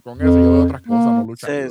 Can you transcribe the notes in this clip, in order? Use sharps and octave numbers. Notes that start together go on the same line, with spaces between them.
F2
A#3